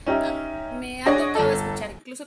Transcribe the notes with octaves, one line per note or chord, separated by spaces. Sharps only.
C#4 D#4 G4 E5
D4 F#4 G#4 C#5 D#5
G1 A4